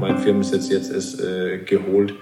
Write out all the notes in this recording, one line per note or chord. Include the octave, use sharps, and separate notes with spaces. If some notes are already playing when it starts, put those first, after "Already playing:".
C4 D4 C5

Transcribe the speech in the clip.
mein Firmensitz jetzt ist, äh, geholt.